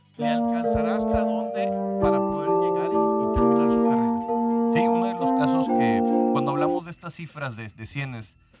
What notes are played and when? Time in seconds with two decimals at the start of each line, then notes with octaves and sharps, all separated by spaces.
0.19 A#3 A#4 D5 F5
0.64 A3 A#4 D5 F5
1.10 A#4 D5 F5
1.55 G3 A#4 D5 F5
2.01 E4 G4 D5 A5 D6
2.46 F3 E4 G4 D5 A5 D6
2.92 A3 E4 G4 D5 A5 D6
3.37 A#3 E4 G4 D5 A5 D6
3.83 A#4 F5 A5
4.28 A#3 A#4 F5 A5
4.74 A#4 F5 A5
5.19 C4 A#4 F5 A5
5.65 A#3 D4 F4 C5 G5
6.10 D4 F4 C5 G5
6.56 D4 F4 C5 G5